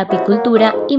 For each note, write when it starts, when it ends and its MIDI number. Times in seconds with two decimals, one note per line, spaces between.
0.09 0.24 37
0.09 0.24 48
0.09 0.24 54
0.09 0.24 56
0.09 0.24 64
0.09 0.24 66
0.31 0.46 54
0.31 0.46 58
0.56 0.70 45
0.56 0.70 63
0.56 0.70 70
0.56 0.70 77
0.56 0.70 88
0.72 0.86 41
0.72 0.86 44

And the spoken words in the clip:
apicultura y